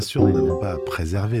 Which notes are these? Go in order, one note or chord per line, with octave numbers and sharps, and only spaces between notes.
A1 G2 D#3 G3 C4 F#4
G4
C5